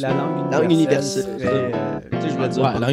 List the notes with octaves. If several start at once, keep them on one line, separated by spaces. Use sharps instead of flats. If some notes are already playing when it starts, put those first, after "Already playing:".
F3 F#3 B3 C4 E4
G3
G2 A#2 D#5
D3 G#3 B3 E4 A4
B2 F3 G3 A3 F4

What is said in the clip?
la langue Langue universelle universelle, serait... ça. euh, Tu sais, je voulais dire Ouais, la là.